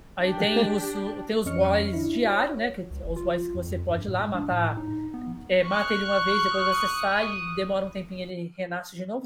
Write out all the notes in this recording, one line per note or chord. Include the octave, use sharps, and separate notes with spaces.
D4 G4
F2 C#4 D#5 C#6 F6 C#7
D4 E4
F#4 C#5
C#2
F#1
F4
F2
G2
A2
G#3
D4
A2
D#4
B3
C#6 F6 F#6
D#6